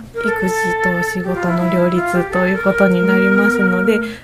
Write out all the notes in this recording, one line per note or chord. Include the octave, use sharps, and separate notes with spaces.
A#4
A4
A4
G4
F4
E4
E4
F4
G4
A4
A4
A#4
A#4